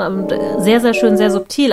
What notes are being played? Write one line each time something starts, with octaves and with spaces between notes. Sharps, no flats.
D#3 F3 G3 G#3 C#4 A4
F#4 D5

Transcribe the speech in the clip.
Und sehr, sehr schön, sehr subtil.